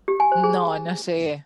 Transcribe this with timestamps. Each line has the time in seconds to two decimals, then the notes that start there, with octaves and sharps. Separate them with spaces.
0.08 G4
0.20 G#5
0.32 C5
0.44 G#4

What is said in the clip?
No, no llegué.